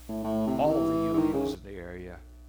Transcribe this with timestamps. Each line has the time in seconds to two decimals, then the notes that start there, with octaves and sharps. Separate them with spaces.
0.09 A2
0.24 A2
0.47 C3
0.65 D#3
0.71 E3
1.13 E3
1.18 D#3
1.33 C#3